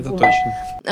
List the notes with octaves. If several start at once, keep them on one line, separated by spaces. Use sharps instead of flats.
F#5